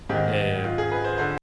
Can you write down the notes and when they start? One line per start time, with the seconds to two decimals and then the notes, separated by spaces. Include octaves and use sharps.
0.09 G#2 G4
0.14 D#3
0.64 F4
0.78 G#4
0.91 B4
1.04 C5
1.18 D3 C5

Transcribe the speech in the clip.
eh,